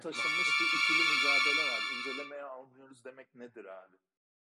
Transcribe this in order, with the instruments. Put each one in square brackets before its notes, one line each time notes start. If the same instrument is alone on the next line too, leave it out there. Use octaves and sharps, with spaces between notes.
[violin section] C#6 D6 E6 F6 A6 D7